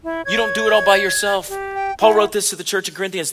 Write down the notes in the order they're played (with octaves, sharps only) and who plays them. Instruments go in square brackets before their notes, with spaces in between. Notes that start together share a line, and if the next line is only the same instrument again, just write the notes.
[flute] E4
[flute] C#5 [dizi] G#6
[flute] G4
[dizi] G5
[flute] E4 [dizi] F#5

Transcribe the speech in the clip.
You don't do it all by yourself. Paul wrote this to the church in Corinthians.